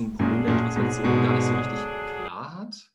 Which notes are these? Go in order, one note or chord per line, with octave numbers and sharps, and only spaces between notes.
F#2 A#2 D3 F#3 D4 G#4
F#2 A#2
G#2 B2
G#2 B2